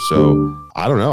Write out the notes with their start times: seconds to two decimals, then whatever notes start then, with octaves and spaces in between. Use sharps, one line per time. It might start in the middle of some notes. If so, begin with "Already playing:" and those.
Already playing: D6
0.15 D2 D3 G3 D4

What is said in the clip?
So I don't know.